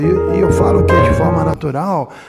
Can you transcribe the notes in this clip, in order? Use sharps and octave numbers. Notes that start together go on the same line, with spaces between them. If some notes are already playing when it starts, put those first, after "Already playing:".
E2 G#4
A#4
E3 G#4
A#4
F1
G#4
F1
C5
A#2 C#5
F3